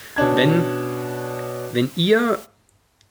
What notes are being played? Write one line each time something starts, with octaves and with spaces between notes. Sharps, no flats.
B2 C#4 D4 G#6